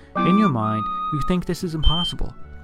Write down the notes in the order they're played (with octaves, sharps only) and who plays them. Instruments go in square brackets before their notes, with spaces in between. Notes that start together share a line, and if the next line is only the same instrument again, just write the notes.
[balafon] F#3 B3 E4 [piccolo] D6
[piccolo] D#6
G7